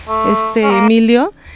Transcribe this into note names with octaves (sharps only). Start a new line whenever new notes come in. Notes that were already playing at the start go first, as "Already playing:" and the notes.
A3
C#4
A#3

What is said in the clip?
este Emilio